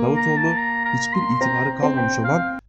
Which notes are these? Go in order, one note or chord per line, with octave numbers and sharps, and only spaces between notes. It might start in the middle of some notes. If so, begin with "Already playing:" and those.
Already playing: A#3
A#5
A5
A#5
A#5
C6
C4 A#5
C4
G5
F5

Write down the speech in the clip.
Davutoğlu hiçbir itibarı kalmamış olan